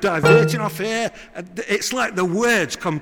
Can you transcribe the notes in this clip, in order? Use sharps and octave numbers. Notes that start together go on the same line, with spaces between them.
D#3 E3 A#4 F6 E7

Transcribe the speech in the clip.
diverting off here. It's like the words come